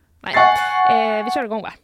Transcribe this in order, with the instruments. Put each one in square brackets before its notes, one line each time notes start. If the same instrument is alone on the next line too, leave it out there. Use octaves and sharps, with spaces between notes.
[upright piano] F#5 G#5 C#6 A6 C7